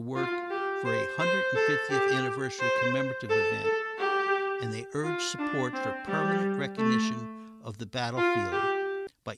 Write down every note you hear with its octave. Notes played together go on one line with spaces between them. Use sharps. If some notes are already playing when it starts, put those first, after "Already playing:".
F4
G4
C5
C5
A4
G4
C5
A4
A4
G4
F4
D4
C4
G3
A3
F4
G4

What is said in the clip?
work for a 150th anniversary commemorative event, and they urged support for permanent recognition of the battlefield by